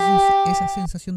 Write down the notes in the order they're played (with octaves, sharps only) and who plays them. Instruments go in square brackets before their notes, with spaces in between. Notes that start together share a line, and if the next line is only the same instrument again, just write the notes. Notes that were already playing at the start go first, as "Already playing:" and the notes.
Already playing: [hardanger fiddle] G4